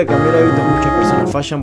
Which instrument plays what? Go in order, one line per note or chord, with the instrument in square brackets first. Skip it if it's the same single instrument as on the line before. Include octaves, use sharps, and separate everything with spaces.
[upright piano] A#2 [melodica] C#4 G#4 D#5
[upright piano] B2
C#3
D#3
F3
G#3
F#3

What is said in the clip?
de cambiar hábitos muchas personas fallan